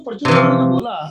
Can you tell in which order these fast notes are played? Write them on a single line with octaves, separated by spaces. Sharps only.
C3 E3 F3